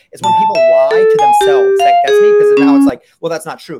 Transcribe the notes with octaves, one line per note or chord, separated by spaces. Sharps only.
A5
E5
A4
G#5
G4
F5
G#4
C#4